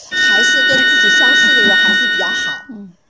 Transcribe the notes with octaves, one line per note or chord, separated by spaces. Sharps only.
F#6 A#6